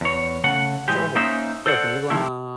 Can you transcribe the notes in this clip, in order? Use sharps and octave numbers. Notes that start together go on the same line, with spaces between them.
E2 C#5
C#3 A3 F#5
A2 E3 G#3 G4
A#3 C#4 D#4 C5 E5
A4 C5 D5 F5 F#5
D#3 F3 A3 E4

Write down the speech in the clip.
Ξέρω εγώ. Πρέπει λίγο να,